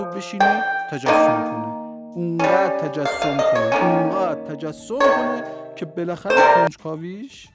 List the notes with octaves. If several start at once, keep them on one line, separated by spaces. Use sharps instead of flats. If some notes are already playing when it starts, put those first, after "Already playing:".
Already playing: F3
G5
D#3 A#3 D#4
G3 C#4
F5
F5
D#5
C#5
D#3 A#3 C#4
C#5
C3 D#3
C5
C3 G3 C4 A#4